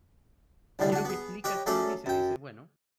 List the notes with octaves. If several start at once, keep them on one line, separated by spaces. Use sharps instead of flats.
C2 A2 D3 G3 G#3
D4 F#4
B3 G#4
G4 B4 C#5 D#5
F#3 A3 C#4 G#4 A4 D5
F#2 G5